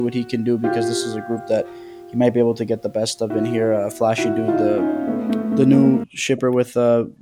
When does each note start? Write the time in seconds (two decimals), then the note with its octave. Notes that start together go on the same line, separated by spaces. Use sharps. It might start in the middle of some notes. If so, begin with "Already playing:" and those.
Already playing: F#4
0.64 F4 G4
3.30 E4 F#4
4.18 E4 F#4
4.48 D#4 F4
4.78 C#4 D#4
5.07 A3 B3
5.29 A3
5.52 A3
5.73 A#3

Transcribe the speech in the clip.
what he can do because this is a group that he might be able to get the best of in here. Uh, flashy dude, the the new shipper with uh,